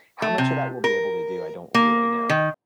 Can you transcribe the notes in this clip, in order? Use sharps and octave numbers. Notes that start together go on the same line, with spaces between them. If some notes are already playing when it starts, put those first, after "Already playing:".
A3
C3
A#4
A#3
D#3